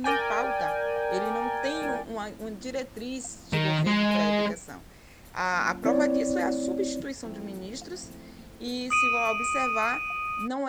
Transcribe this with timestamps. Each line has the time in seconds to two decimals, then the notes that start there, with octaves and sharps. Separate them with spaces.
0.04 A#4 D5 G5 G#5
3.53 D#3
3.86 G#3
5.85 C4 E4 C#5 D5
8.90 D#6 D7 D#7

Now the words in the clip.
nem pauta. Ele não tem uma, uma diretriz de governo para a educação. A, a prova disso é a substituição de ministros e se vão observar não